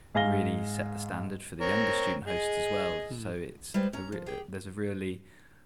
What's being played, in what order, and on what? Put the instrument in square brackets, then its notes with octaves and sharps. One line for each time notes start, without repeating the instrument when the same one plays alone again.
[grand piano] G#2 F5 G#5 A#6 G7
[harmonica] C4 A#4 C#5
G#4 D#5
[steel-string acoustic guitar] G3 G#3 G4 B4 C5
C#4 A#5
F3
G4 G#4 G5